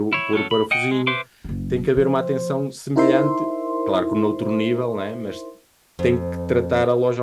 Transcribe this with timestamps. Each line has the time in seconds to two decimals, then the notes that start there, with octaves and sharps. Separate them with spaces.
0.13 E4 C#5
0.33 F#3 C#4 A4
0.51 B5
0.71 D#5 F#5 G5
0.91 G#3
1.07 B4 C5 E5 C6 D6
1.44 F#1 F#3
1.97 F3 C5
2.96 D#4 E4 A#4 C5 E5 C6
5.99 F2 C5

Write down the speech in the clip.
o, pôr o parafusinho, tem que haver uma atenção semelhante, claro que noutro nível, né? mas tem que tratar a loja